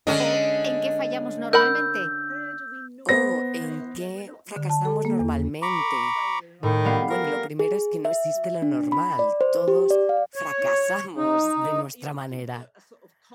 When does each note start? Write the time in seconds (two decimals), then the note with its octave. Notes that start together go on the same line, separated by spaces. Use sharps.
0.07 D3 G#3 C#4 D4 D#5
1.53 A#4 F#5 B5 E6 G6
3.09 B3 C5 A#6
4.56 D3
4.70 A5
4.85 A4
5.05 A#3
5.19 E2
5.62 A#5 B5 C#6 D6
6.63 A2 D#3
6.85 G3 B3 F5
7.10 A#4
7.59 G#4
8.05 E5
8.62 D4
8.92 B5
9.19 D5
9.41 C5
9.68 G4
9.90 D5
10.09 F5
10.36 C#5
11.16 D#4